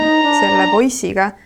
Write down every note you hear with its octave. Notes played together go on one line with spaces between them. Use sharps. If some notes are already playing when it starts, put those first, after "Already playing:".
Already playing: D#4 A#5
D4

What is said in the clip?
selle voice'iga